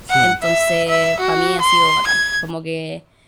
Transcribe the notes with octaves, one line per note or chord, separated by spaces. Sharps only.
F#5
E5
E5
F#4
C6
G#6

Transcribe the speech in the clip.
Entonces, para mí ha sido bacán. Como que